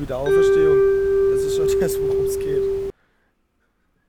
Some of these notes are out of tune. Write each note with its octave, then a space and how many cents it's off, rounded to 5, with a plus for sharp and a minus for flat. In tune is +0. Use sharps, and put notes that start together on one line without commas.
G4 +0